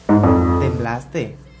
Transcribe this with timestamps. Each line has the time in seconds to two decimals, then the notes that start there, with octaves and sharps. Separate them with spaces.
0.09 G#2
0.23 F2